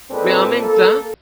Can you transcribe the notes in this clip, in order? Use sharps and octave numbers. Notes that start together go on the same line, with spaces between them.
A#2 G#3 C4 D4 A4 B4
A#3 A4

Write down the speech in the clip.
mais en même temps,